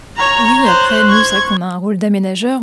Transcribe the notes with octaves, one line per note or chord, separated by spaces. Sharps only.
C#5 A#5
C5 F#6
C#6 G#6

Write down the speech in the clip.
Oui, après, nous, c'est vrai qu'on a un rôle d'aménageur.